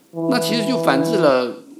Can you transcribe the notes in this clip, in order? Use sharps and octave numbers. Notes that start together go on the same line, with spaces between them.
E3
E3